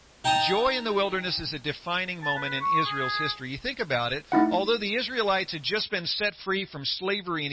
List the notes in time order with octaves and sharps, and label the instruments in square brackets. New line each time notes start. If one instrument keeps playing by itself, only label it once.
[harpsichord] D#4 G5 A5 A#5 D#6
[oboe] A5
B4
C#6
G#4
[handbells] A3 D#4 E4 F#5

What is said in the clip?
Joy in the wilderness is a defining moment in Israel's history. You think about it, although the Israelites had just been set free from slavery in